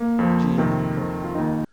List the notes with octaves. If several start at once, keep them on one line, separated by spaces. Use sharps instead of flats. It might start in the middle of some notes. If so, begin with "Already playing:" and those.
Already playing: A#3
F2 F3
F2 C3 D#3 C4
F2 D#3
F4
D#2 D#3 D#4